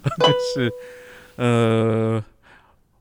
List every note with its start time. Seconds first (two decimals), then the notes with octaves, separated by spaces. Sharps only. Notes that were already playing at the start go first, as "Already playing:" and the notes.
0.20 B4 B5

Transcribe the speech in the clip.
就是呃，